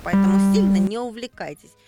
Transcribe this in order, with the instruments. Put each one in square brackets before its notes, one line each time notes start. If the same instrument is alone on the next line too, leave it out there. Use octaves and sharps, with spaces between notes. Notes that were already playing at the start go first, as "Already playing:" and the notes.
[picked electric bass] G3